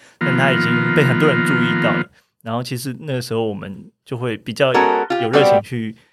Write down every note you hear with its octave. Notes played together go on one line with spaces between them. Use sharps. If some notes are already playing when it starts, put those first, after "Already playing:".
D#3 F3 A#3 B3 F4
G#3 B3 C#4 F#4 A4 A#4
F4 G4
G3 B3 C4 F#4 G4 D5